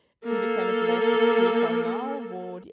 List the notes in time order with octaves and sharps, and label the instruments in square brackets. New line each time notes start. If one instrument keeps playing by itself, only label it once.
[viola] A#3 A4